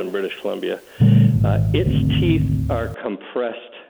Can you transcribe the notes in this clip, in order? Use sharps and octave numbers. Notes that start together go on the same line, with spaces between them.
A#2 D3 G3 A3
G#1
G#1 D2 C4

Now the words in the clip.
in British Columbia. Uh, its teeth are compressed